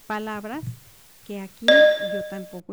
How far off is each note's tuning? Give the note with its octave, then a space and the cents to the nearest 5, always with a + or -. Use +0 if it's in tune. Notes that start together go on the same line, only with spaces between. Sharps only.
D#5 -40